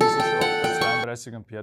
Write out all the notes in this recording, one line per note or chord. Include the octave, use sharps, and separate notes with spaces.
A4
G5
F#5
G5
C#6